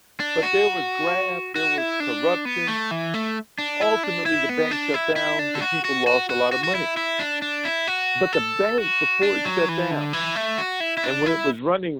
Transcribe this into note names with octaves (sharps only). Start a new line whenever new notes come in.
D4
F#4
F#4
E4
D4
B3
A3
E3
A3
D4
E4
D4
E4
B3
D4
E4
E4
D4
A4
F#4
F#4
F#4
F#4
F#4
F#4
E4
E4
D4
D4
E4
F#4
A4
F#4
D4
F#3
E3
D3
E3
A3
F#4
E4
E4
D4
E4